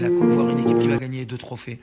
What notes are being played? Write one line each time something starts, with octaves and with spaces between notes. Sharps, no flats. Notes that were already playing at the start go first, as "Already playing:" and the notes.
Already playing: F3
A#3
A#2